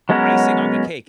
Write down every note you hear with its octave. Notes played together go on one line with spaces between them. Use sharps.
F#3 G#3 B3 C#4 A#4